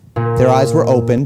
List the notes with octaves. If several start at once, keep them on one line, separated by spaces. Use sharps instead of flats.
A#2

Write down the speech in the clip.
their eyes were opened.